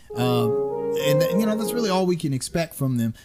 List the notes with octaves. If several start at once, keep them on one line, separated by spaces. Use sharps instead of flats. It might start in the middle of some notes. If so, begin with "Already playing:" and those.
C#3 F3 C4 G#4
C#3 G3 C4
C#3 G3 C#4 A#4
A#2 F3 C4 C5
C#3 F3 G#3 C#4 A#4
E3 G#3 C#4 G#4